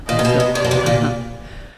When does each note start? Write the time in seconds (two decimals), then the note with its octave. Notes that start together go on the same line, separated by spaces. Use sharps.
0.09 A#2 D#5
0.19 C3
0.25 B2
0.40 C3
0.55 C3 D5
0.65 B2
0.71 C3
0.86 A#2